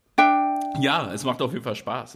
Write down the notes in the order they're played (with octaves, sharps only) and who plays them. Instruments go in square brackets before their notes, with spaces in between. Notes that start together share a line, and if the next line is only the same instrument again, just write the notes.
[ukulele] D4 E5 G5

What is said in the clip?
ja, es macht auf jeden Fall Spaß.